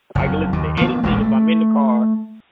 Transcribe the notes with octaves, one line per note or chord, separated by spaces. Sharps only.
F#1 F2
D#2
F3 A#3 B3
E1 A1 A#2 G#3
A3